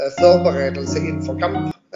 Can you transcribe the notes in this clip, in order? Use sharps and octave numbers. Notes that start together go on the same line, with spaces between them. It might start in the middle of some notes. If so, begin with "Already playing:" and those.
F#2 F3 F5
F#2 D#3 F#3
D#3 F#3 F#5